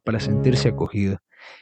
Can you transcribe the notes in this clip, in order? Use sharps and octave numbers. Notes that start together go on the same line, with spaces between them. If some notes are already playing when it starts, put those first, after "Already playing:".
C#2 C#3 G#3 C#4